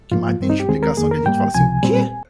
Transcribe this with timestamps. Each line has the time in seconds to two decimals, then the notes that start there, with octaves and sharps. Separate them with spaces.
0.11 G#2 F3 A#3 F4
0.40 G2 G3 C4
0.50 D#4
0.60 G4
0.68 D#2 D#3 G#3 C4 G#4
0.83 A#4
0.97 F2 D#3 A#3 G#4
1.11 A#4
1.25 G#2 G3 A#3 G5
1.54 C#2 C3 F3 G#5
1.83 A#2 G3 C4